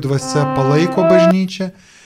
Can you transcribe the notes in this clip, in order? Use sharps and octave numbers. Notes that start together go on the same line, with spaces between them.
C4
E4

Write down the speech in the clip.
dvasia palaiko bažnyčią